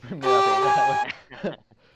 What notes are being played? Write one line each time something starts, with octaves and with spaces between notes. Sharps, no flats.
G4
G#5